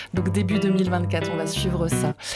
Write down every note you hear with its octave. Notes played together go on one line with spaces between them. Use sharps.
G2
E3 G3
G2
E3 G3
C#2
B2 F#3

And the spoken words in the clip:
Donc début 2024, on va suivre ça.